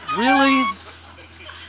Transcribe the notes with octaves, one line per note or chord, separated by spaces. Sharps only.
D#6
A#5
G5
G#5
C#6